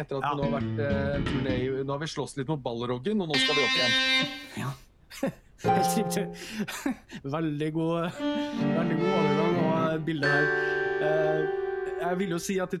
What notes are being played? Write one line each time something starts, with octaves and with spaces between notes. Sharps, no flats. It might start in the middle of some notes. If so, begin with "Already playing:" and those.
D#3 A#3
A2
F2 G#3 A3
D#1 A1 F2 F#3
B1 G2 A#2 C#3
A#1 G#2 D4
C4
F3 G#4 G5
D4
D3 G3 A#3
G3 A4
C3 F3 G3
D3 F#4 G4 G6 A6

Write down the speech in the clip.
etter at Ja. vi nå har vært eh, en tur ned i Nå har vi slåss litt mot ballroggen, og nå skal vi opp igjen. Ja. Helt riktig. veldig, god, veldig god overgang og bilde der. Eh, Jeg vil jo si at de